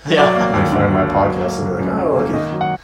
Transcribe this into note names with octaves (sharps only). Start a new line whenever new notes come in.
F#3 D5
A#3
D#2
D3
F#3
A#3
F#3
A#3
F#1
F#2
F#3
A#3
D#3 D#5
F#3
F#5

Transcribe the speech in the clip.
yeah. and they find my podcast, they'll be like, "Oh, look at